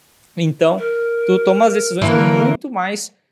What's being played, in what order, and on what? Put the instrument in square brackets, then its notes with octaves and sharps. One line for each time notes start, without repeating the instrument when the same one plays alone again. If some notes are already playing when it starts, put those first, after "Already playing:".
[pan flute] A#4
[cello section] D3 A#4 [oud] E3 [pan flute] A#3